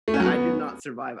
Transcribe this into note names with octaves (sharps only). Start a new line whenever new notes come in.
A3
C#4
F#3
B3